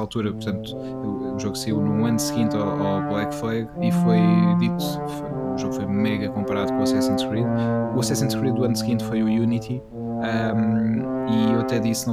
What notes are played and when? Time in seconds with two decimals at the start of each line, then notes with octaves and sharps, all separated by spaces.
0.15 A2
0.67 C3
1.70 D3
3.75 F3
4.77 D3
5.29 C3
5.81 C3
6.32 C3
7.34 A#2
7.86 A2
9.91 A#2
10.94 C3